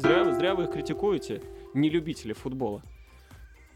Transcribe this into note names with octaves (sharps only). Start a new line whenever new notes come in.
E4 F4 G4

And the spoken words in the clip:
зря, зря вы их критикуете, не любители футбола.